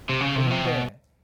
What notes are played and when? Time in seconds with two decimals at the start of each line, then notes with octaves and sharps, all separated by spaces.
0.09 C3
0.21 C#3
0.36 C3
0.47 B2
0.50 C3
0.66 B2